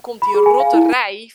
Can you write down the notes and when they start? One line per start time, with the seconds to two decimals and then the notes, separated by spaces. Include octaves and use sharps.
0.22 B5
0.34 G#4
0.46 G#5
0.60 F5
0.74 E4